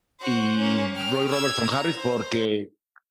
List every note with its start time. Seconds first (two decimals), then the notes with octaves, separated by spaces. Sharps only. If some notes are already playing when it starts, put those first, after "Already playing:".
0.20 F#4 C5
0.56 A#3 C#4
0.95 G5 F6
1.28 E6 G#6
1.59 A#5
1.97 C5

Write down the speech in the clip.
y Roy Robertson Harris, porque